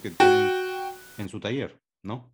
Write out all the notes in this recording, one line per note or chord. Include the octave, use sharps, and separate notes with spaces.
F#4 G5